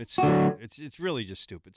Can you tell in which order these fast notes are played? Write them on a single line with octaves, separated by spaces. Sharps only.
F#4 D3 F#3